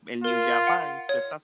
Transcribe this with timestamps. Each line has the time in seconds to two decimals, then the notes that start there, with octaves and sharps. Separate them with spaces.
0.24 F4 A#4
0.67 F#5
1.09 C#5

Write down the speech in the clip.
el New Japan, todas estas